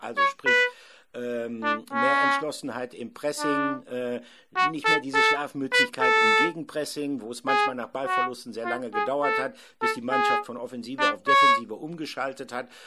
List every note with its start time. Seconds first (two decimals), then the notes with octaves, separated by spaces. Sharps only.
0.17 C#5
0.46 B4
1.64 D4
1.93 C#4
3.39 D4
4.56 F#4
4.85 A4
5.14 A4
5.73 B4
6.01 A4
7.48 G#4
8.06 F#4
8.65 F4
8.94 G#4
9.23 A4
9.82 A4
10.11 G#4
10.99 D4
11.28 C#5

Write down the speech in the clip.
Also sprich ähm, mehr Entschlossenheit im Pressing, äh, nicht mehr diese Schlafmützigkeit im Gegenpressing, wo es manchmal nach Ballverlusten sehr lange gedauert hat, bis die Mannschaft von Offensive auf Defensive umgeschaltet hat.